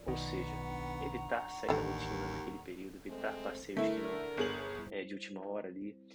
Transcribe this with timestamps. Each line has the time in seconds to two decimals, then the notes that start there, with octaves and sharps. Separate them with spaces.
0.08 B1 D#3 B3 F#5 A#5 C#6
1.69 A1 D#2 D3 D#3 G3
3.09 G#3 A3 C4
3.77 D3 A3 E4 A#4
4.37 G1 G#4 F#7